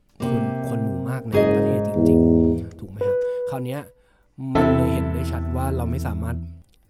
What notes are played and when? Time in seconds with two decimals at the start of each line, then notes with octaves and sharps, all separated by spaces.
0.20 C3 A#3
1.32 F#1 G#2 G#4 D#5
1.96 E2
3.01 B4
4.55 E2 C3 E3 E4 A4